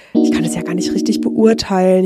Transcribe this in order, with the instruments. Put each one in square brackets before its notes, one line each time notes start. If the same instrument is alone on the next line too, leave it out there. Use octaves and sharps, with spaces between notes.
[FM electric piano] A#3 D4 D#4 F#4